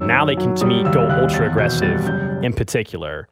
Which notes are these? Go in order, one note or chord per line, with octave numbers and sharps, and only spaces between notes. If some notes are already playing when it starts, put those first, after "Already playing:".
Already playing: F#2 D#3 E6
F#2
F#3
G3 D#6
D#2 E6
D#2 F#6
E2 A6
B2 G6
G3 A6
F#1 G6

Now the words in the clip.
Now they can, to me, go ultra aggressive in particular.